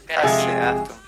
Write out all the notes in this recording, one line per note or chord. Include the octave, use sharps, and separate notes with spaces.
F2 C3 G#3 G#4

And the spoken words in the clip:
Tá certo.